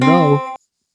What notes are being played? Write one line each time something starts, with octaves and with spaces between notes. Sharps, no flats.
C4